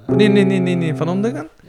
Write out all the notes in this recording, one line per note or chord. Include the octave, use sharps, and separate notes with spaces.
C3 F#3 G#4